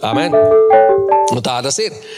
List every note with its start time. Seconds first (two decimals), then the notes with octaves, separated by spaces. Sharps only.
0.13 D4
0.32 A4 E5
0.51 A4
0.70 C#5 G5
0.89 G4
1.09 D5 A5